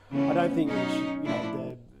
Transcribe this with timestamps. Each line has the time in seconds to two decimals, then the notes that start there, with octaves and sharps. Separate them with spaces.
0.10 C#3 E3 A3 B3 C#4
0.67 B2 F#3 B3 C#4 D#4
1.24 A2 F3 A3 D4 E4